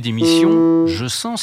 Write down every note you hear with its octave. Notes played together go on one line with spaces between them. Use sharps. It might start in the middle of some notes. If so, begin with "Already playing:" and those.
E3